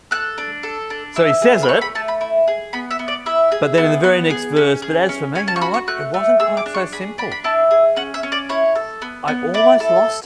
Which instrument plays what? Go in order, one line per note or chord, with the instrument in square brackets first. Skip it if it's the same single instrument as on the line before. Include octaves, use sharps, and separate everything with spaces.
[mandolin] A4 F#6
D4
A4
D4
E4 E6
G#4
B5
A3 C#6
B5
A3 A5
B5
E4
G#4
B3 B5
E5
B3
D5
E4 E5
G#4
B3
B3
G#4
C#4
G#4
C#4
C#4 G#5
A5
C#6
F#4 B5
C#6
A3 F#6
A3
G#4 E6
D6
D4
C#6
G#4 B5
D4 B5
B5
E4 A5
G#4
C#4 F#5
E5
C#4
D5
E4 C#5
A4
B3
B3
E4 D5
A4